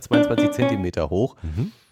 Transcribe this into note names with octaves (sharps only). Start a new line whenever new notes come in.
D4
D4
C#4